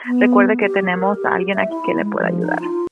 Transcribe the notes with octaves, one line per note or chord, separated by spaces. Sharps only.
B3
G4
A#4
G4
E5
E4
G#3
F3
D#4
F4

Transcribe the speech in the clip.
recuerde que tenemos a alguien aquí que le pueda ayudar.